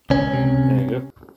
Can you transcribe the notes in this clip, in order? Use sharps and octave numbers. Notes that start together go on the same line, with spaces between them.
C#2 C#4
C3